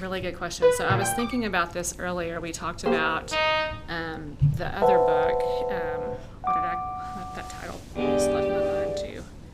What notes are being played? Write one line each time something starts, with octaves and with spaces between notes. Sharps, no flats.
B4
A#2
G5
D6
C#7
A#3 G4 C5
D#4
B4 C5 E5 F#5 A5
F#5 D6
E2 D3 G#3 G4 D5